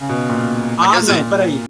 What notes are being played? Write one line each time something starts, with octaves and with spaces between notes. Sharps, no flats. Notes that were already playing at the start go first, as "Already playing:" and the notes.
Already playing: C#3
B2
A#2
A#2